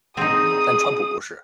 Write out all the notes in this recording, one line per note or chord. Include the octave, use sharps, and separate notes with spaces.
C4 D#4 G#4 D#6